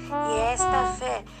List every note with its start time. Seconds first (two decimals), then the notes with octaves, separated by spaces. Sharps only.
0.12 D4
0.59 F#4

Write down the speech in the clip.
E é esta fé